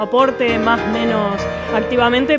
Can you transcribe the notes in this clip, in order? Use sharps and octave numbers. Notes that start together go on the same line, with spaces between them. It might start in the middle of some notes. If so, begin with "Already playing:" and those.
Already playing: D#3 G#4 C5
F1 G4 A#4
D#2 D#4 G4
D#4 G4
F1 F4 G#4
A#4 D5
F3 D5 F5
D#5
D#2 A#4 D5
C5
D3 A#4 D5
D#2
A#4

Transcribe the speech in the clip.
aporte más menos activamente,